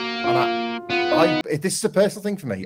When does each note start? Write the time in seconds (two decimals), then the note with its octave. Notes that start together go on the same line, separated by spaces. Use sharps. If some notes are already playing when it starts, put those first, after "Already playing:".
Already playing: A#3 F#4
0.24 F4
0.89 B3 F4
1.11 D#4